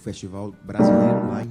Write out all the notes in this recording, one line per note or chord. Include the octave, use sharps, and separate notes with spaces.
B1 B2 G3 A#3